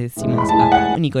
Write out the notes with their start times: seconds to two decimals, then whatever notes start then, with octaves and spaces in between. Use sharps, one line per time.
0.16 A2 E3 G#3
0.38 B5
0.49 A2 E3 G#3 A5
0.60 G#5
0.72 F#5